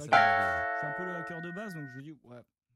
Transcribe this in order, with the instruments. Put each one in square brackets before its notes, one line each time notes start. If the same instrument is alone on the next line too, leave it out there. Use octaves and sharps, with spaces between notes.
[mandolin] E4 A4 C#5 [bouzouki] F5 [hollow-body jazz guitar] G5 [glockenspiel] F#6 A#6